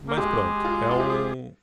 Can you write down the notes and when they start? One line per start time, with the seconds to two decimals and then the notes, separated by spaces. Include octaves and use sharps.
0.08 A#3
0.18 G#3 G4
0.65 F4
0.91 F4
1.00 G4
1.10 G#4